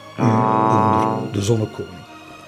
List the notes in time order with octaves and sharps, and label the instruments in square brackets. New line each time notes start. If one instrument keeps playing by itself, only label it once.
[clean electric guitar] C2 [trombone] A2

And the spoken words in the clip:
u, onder de zonnekoning.